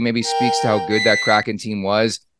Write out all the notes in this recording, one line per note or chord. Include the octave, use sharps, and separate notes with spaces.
A#4 G5
B6 C7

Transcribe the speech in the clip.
Maybe speaks to how good that Kraken team was